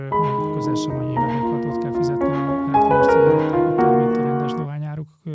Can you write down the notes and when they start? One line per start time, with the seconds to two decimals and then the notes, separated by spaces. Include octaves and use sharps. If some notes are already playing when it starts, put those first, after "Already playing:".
0.11 G#3 B5
0.38 D#3
0.64 D#4
0.90 D#4
1.17 A#3 A#5
1.43 F4
1.69 F4
1.95 F4
2.21 C#4
2.48 C#4
2.74 G#3 G#5
2.91 B4
3.00 C#4
3.09 A#4
3.27 D#3
3.53 F4
3.78 A#3 F#4